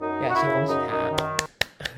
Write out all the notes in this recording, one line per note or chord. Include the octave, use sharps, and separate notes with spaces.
F#2 D#4
F#2
F#4
E4
C#3
F#2 D#4
F#2 D#4
D#3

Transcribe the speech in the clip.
要先恭喜他。